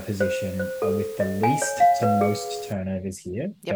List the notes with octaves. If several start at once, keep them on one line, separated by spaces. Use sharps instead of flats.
C5
C5
A4
D#5
G#5
C#5
F5
B4
G#4